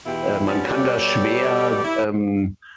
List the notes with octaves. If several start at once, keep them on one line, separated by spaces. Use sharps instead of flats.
E2 B2 E3 E4 F4 G4
F3 G3 B3 C#4
B2 G3 G4 A4 C#5 D5
E4